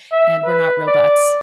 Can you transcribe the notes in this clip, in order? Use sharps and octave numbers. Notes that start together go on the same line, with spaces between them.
E5
B4
D5